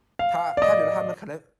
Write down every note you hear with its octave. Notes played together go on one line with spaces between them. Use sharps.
F5
D5
D#5